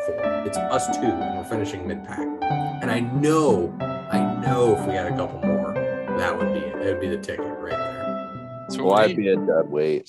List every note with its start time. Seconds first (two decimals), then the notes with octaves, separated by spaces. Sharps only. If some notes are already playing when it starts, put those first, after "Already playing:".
Already playing: D5
0.18 D5
0.23 A3 D4 E5
0.56 F#3 F#5
0.73 F#5
0.88 A3 D4 F#5
1.05 G5
1.20 G3 F#5
1.53 D4 A4
1.86 G3
2.18 D4 A4
2.42 G5
2.50 D3 F#5
2.83 F#3 B3
3.15 D3
3.48 F#3 B3
3.80 C3 E5
4.13 G3 D4 F#5
4.46 C3 G5
4.67 F#5
4.79 G3 D4
4.89 F#5
5.10 C3
5.43 G3 B3 D5
5.76 C3 C5
6.08 G3 B3 B4
6.40 G3 C5
6.74 D4 F#4 A4
7.06 G3
7.38 D4 F#4 A4
7.71 B2 E5
8.03 G3 C4
8.35 B2
8.69 G3 C4
9.01 B2
9.34 G3 D4 A4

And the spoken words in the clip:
four. It's us two, and we're finishing mid pack. And I know, I know if we had a couple more, that would be it. It would be the ticket right there. So Well, I'd be a dead weight,